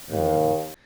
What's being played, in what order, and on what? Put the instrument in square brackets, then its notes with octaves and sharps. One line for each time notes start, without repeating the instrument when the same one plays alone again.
[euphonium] D#2